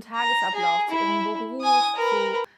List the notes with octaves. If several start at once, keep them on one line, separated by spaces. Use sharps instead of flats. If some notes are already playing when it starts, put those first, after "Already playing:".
A#5
G#4
E4
G#5 D#6
A#4 B4